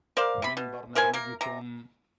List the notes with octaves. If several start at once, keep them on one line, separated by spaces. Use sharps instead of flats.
A#4 C5 D5 F5
C3 B5
B2
E3 A#4 C5 G#5
A#3 A#4
C3 A#5